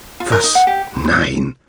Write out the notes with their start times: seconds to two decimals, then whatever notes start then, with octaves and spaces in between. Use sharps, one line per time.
0.20 F4
0.32 A#4
0.44 D#4
0.55 F#5
0.67 G4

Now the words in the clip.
Was? Nein?